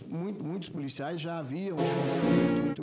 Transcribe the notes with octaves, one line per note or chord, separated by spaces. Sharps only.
C#3 E3 F3 A4
A#1 C#4 A#4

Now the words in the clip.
muito- muitos policiais já haviam um descontentamento muito